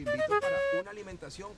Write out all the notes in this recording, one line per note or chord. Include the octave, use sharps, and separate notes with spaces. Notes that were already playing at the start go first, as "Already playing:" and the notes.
D5
D#5
G#4
C#5